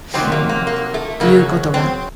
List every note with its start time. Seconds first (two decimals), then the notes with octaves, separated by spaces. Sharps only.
0.14 F2 C3 D#3 F#3 C4
0.32 A#3
0.49 A#3
0.67 A#3
0.94 A3
1.20 F#2 C#3 F#3 A#3
1.74 C4